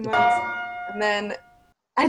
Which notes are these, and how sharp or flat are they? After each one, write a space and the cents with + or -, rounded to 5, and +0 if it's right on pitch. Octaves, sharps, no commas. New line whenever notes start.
F5 +35 A#5 +30 D6 -5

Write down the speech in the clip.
months. And then I